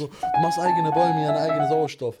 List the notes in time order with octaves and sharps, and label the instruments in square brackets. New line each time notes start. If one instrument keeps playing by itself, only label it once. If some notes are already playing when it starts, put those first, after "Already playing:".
[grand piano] F#5
G#5
A5
F#5
G#5
E5
E5
F#5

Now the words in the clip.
und so. Du machst eigene Bäume, ja, eine eigene Sauerstoff.